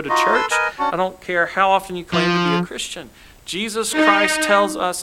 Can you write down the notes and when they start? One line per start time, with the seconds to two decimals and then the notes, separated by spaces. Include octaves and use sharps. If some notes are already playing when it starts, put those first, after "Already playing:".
0.09 D#4 F4 F#4 D#5
0.34 A4 B4 C6 E6
0.51 A#4 B4 D#5 G#5
0.79 C#4 D4 F#4
2.13 F3
3.95 D#4